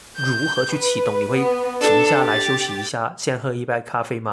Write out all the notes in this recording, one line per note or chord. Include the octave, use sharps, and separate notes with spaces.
G6
B4
B3
D4 A4
G4 A6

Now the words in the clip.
如何去启动？你会停下来休息一下，先喝一杯咖啡吗？